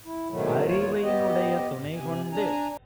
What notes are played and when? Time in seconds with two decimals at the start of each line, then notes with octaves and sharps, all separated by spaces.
0.05 E4
0.30 G#2 B2 D#3 F#3 A3
0.66 E2 A#3 F4 C#5
1.03 B3 G4 D#5
1.95 C3 G#5
2.32 D4 G#5 A#5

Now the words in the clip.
அறிவினுடைய துணை கொண்டு